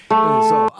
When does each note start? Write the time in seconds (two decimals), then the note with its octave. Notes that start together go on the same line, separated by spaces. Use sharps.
0.10 A3